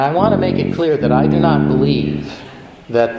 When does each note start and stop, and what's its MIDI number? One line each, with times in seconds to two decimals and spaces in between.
0.19 0.72 30
1.02 2.23 38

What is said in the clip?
I want to make it clear that I do not believe that